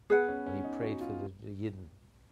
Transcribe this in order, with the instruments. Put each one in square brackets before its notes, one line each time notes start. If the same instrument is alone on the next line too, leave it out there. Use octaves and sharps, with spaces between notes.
[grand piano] B3 [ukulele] G#4 B4 F#5
[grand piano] C#4
C#4
D#4
F#4
F4